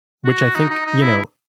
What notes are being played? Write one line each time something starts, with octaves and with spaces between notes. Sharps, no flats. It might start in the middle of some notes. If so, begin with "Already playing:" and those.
F#4
D#4
D#4
D#4
E4